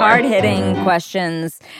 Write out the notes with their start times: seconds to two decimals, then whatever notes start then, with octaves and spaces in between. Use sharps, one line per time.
0.10 A#3 D#4 F#4 G4 B4 C5
0.38 G#2 B2 D3 A4
0.54 G2 G3 B3
0.74 F3 G3 D4 F#4 G4